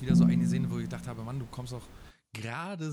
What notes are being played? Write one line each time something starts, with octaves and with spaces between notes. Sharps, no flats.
C3 F3 A#3